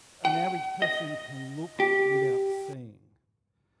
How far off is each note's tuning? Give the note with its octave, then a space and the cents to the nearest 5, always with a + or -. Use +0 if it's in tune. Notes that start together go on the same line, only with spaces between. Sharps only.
F#5 +45
D#5 +5
G4 -5